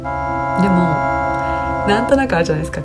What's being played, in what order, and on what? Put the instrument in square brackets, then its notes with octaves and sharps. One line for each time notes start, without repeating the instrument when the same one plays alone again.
[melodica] C#4 E4 F5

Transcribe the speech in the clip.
でもなんとなくあるじゃないですか。